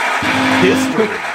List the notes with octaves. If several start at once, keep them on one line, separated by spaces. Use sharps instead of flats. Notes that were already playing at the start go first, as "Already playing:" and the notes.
C4 D#4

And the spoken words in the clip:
history.